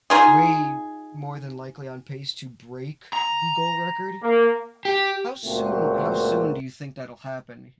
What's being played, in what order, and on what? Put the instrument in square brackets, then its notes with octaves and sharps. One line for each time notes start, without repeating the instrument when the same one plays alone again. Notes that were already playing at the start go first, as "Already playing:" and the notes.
[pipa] D#4 F4 G#4
[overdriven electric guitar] A#5
[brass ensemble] A#3
[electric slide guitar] G4
[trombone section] C#2 A#2 A3 A#3 C4 F#4